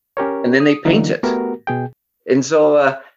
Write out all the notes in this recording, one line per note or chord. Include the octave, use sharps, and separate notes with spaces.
C#4 G4 A#4 C#5
D#6
D3 E3 F#3 A#3 D#4
A3 B3 F#4 G4 A#4
B2 G#4 G5